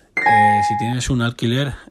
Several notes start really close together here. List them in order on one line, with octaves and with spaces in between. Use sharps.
C7 A#6 G#5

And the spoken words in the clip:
Eh, si tienes un alquiler,